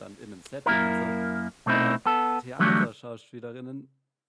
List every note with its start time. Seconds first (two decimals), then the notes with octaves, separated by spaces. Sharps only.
0.66 F#2 A#3 E4 A#4
1.66 B2 A3 C4 D#4 E4
2.06 B3 A4
2.59 D3 E3 F#3 G3 A3